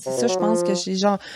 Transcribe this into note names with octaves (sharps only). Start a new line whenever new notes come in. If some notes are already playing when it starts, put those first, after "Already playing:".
C3
B2
F#3
F3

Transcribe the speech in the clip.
C'est ça, je pense que j'ai genre.